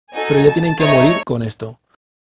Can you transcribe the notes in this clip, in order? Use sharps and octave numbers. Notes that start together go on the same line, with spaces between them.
D#4 F#4 A4 G#5
A5
A3 D#4 A4 C#5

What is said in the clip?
Pero ya tienen que morir con esto.